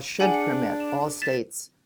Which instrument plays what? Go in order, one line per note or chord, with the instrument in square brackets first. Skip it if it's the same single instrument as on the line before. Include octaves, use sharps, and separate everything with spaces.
[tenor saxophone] D4 [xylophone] G#4 F#5 G#5
[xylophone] C#7
E7
A6 B6 E7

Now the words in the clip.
should permit all states